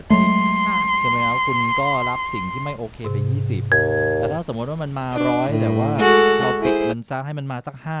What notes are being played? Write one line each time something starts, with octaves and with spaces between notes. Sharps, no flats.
F#3 G#3 A3 C6
G#2 C3
D#2 G#6
D4
A2
G#3 F#4 A4
E4 G#4 C5